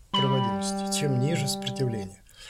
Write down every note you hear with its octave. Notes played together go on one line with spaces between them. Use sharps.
G3 B5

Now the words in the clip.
проводимости, чем ниже сопротивление.